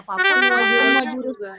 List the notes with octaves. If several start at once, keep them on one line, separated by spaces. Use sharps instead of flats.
F#4
G4
F#4
G4
F#4
G4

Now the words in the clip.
apa pun. Semua jurusan kayaknya juga.